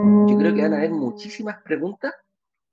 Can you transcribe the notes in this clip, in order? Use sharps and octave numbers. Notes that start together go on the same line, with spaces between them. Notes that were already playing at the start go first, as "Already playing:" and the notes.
Already playing: G#3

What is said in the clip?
yo creo que van a haber muchísimas preguntas,